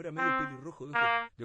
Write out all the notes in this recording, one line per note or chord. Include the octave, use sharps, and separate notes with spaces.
C4
A#3